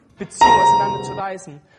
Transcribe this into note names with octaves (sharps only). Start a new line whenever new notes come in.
A#5